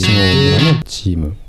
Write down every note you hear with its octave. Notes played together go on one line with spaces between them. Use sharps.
F#3
D#3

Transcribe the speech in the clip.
西郷村のチーム。